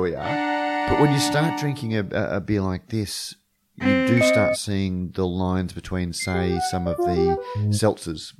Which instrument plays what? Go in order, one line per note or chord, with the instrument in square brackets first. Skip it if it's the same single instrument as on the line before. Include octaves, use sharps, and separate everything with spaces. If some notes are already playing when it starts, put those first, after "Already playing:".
[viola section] D4 F#5 A#5
[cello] C4
[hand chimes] D#5 C#7
[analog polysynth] C7
G4
F#5
D5
F4
G4
B4
G#2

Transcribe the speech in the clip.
we are. But when you start drinking a, a beer like this, you do start seeing the lines between, say, some of the seltzers.